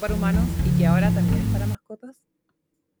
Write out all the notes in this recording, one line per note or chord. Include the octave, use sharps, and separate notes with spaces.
F3
E2 D#3
C#3 F3
A2 F3
G#1 A3